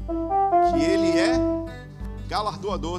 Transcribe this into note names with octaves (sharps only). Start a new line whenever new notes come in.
E4
G4
F4
E4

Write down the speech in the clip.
que Ele é galardoador